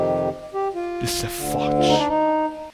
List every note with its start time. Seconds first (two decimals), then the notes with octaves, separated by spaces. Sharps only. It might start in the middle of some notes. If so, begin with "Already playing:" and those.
Already playing: F2 C3 D#3 G4
0.54 G4
0.75 F4
1.37 D2 D3
1.78 F4
1.88 D#4
1.98 D4
2.08 D#4